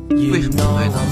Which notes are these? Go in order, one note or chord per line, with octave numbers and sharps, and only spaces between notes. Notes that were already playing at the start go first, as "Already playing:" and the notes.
D4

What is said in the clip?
为什么不对呢？